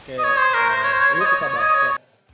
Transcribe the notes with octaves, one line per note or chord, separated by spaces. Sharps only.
D#5
C#5
C5
A#4
C5
C#5
C5
C#5
C#5
D#5
C#5
C#5
D#5
C#5